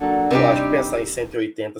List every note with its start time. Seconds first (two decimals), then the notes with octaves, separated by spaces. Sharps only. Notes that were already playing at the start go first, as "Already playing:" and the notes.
Already playing: F#3 A#3 D4 F#4 A4
0.30 C3 G3 C4 D#4 G4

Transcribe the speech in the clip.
eu acho que pensar em 180,